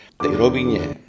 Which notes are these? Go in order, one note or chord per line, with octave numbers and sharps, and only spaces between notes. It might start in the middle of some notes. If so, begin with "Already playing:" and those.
E2 D3 D6
E2 D3